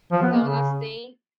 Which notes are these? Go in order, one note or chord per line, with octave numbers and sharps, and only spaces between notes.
F3
B3
A#3
C#3